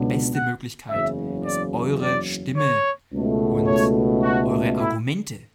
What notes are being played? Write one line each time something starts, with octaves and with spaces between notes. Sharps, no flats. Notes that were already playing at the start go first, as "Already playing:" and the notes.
Already playing: C#2 B2 F#3 B3 D4
F#5
F#1 E2 C#3 F#3 E5
D5
D5
C#5
C#2 B2 A3
C#5
F#4
E4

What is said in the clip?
beste Möglichkeit, dass eure Stimme und eure Argumente